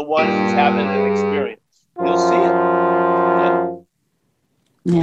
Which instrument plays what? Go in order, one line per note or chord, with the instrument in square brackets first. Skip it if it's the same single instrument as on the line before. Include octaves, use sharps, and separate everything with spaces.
[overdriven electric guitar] G2 G4 [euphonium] A#2
[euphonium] G#4
[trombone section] F#2 F3 F4